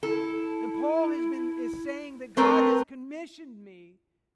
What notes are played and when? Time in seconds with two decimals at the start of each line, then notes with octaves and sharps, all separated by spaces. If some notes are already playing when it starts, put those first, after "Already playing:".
0.03 E4 A4
2.37 A3 C4 A#4 B4